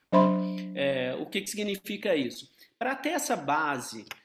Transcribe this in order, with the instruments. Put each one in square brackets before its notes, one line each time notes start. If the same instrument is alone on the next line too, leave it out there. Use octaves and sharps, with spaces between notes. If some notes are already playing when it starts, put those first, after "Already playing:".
[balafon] F#3 D4 C5 E5 B5 C6